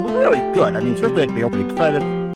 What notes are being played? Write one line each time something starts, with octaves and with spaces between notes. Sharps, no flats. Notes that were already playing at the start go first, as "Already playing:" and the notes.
Already playing: F4
A3
G4
F3
G3
C3
G3
B3
G4
F3